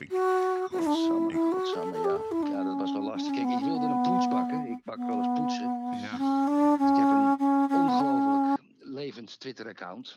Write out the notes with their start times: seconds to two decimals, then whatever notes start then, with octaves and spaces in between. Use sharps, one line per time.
0.11 F#4
0.72 F#4
0.79 E4
0.86 D4
0.95 E4
1.33 E4
1.52 F#4
1.73 A4
1.93 A4
2.04 G4
2.16 A4
2.31 E4
2.43 D4
2.54 C#4
3.14 C#4
3.23 D4
3.29 C#4
3.44 B3
3.60 C#4
3.75 B3
4.96 B3
6.11 B3
6.18 C#4
6.47 D4
6.79 C#4
7.39 C#4
7.69 C#4
7.88 B3
8.00 C#4